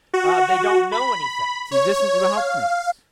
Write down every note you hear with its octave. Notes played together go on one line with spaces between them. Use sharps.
F#4
B5
C#5
F5